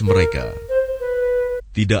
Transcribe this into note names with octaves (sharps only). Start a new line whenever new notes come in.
A#4
C5
B4